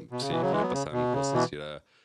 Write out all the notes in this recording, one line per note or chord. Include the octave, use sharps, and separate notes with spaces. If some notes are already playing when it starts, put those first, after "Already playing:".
B2
C#3
B2 E3
C#3 F#3
E3 G#3
F#3 B3
C#3
B2
C#3
B2 E3